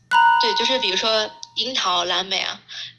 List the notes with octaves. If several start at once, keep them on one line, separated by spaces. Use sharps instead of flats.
A#5 B5 F#6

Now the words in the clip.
对，就是比如说樱桃、蓝莓啊，